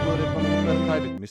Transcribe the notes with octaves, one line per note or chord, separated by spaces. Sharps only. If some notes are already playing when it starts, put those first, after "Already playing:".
Already playing: G1 F2 C3 D4 D5
F2 E3 G3 D4 D5
C4 C5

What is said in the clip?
Bu öğretmen umutlarını kaybetmiş.